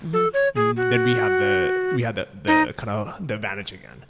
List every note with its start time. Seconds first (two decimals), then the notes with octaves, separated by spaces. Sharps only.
0.13 A4
0.34 C#5
0.56 G#4
0.77 F#4
2.47 D#4